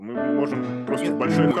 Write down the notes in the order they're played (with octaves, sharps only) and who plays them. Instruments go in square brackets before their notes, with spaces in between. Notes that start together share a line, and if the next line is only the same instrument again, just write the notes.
[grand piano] A3 D4
B2
A3 D4
[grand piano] G#2 [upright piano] E3
[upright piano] D3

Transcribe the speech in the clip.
Мы можем просто Нет, большой почему?